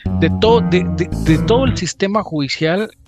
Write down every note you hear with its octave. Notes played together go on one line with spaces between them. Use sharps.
F#2
F2 D#3
A1
A#1 D#3 E3